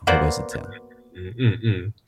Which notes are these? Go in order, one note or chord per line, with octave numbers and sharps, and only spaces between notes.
A#3 B3 F#4 C5 D5